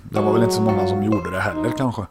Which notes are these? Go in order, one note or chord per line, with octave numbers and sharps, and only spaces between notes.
F#3 G#3 F#4
G2 F4 F#4
C5
D#4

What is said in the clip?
Det var väl inte så många som gjorde det heller kanske.